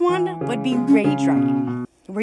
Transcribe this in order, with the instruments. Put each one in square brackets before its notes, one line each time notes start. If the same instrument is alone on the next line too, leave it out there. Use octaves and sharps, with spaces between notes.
[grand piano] E3
C#3
[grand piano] G#3 [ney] B3
[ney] C#4
[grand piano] C#3 [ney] D4
[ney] C#4
[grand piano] B2
B2